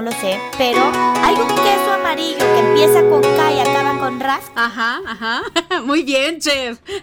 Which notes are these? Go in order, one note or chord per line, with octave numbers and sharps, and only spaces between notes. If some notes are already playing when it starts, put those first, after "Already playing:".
Already playing: E3 B3
C#4
B3
C#4
E3 B3 F#4 B4
F#4 B4
E4 G#4
C#4
G#4
C#4 F#4
B2 G#3 B3
C#4 F#4
C#4